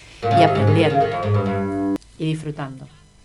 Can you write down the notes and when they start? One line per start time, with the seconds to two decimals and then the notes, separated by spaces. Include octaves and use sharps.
0.22 A#2
0.31 C#3
0.39 D#3
0.48 C3
0.55 G#2
0.67 D#3
0.78 D#3
0.90 C#3
1.00 D#3
1.12 F2
1.23 G#2
1.34 G2
1.46 G2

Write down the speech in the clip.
y aprendiendo y disfrutando,